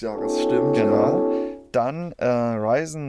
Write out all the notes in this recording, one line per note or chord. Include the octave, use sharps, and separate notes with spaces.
B3 C#4 D#4 F4 G4 A4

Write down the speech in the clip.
Jahres, stimmt. Genau. Ja. Dann äh, Ryzen